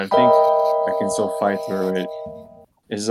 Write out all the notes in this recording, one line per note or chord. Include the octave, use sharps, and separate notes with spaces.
A#4 C#5 D#5 E5 G5 B5